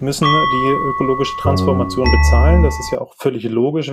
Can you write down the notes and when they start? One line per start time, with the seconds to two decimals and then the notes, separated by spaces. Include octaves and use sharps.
0.23 C#6 D6 B6
1.45 F#2
2.04 D2 A5 B6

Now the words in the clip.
müssen die ökologische Transformation bezahlen, das ist ja auch völlig logisch.